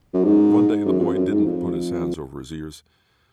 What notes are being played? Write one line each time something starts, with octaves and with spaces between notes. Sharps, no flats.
F#2
G#2
F#2
F2
F#2
G#2
F2